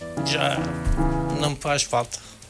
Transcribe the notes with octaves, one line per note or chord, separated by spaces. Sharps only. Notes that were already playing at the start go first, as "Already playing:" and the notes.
Already playing: E2 D5
C#3 E3
E2
C#3 E3